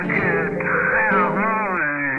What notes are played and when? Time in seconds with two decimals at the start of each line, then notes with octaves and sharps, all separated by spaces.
0.02 F#2 D3 F3 A3 C#4
0.16 G4
0.30 G#4
0.56 C5
0.74 B4
0.92 C5
1.11 G3 B3 D#4 G#4 C#5